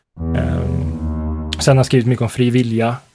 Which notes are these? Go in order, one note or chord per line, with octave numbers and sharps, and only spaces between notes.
E2
D#2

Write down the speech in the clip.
Ehm, sen har han skrivit mycket om fri vilja.